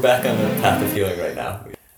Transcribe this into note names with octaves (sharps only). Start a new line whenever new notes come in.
C3 E3 G3 A3 B3 C4
C4 D#4